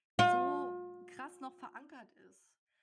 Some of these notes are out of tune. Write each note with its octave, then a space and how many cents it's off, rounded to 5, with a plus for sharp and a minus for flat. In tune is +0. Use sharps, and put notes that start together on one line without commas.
F4 +35